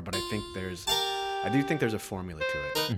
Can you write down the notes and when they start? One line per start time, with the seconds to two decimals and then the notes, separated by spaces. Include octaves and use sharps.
0.13 F4
0.87 G4 A#4 F5 A5
2.41 C5
2.75 D#3 A#4 B4